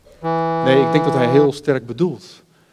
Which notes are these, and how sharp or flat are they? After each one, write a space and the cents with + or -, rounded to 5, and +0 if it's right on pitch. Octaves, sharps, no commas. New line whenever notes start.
E3 -5